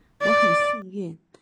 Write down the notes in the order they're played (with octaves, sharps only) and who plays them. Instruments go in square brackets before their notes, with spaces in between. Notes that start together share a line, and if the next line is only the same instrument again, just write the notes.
[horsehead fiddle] D5